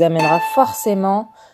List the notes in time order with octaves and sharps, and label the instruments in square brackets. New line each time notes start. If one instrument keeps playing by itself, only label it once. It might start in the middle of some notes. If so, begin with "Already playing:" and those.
[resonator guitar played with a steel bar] A5